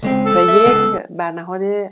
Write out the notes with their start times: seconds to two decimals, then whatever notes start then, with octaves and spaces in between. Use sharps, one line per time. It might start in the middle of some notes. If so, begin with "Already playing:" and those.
0.03 C#2 G#3 C4
0.26 A4
0.48 E5
0.65 C#2 G#3 B3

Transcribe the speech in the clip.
و یک برنهاد